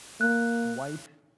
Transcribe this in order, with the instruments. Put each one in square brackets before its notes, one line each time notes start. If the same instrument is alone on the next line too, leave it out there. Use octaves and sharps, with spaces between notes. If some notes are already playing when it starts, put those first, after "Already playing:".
[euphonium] A#3 [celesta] F#6